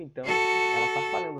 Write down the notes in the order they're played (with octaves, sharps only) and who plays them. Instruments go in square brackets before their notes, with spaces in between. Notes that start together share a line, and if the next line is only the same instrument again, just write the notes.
[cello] F#4 A4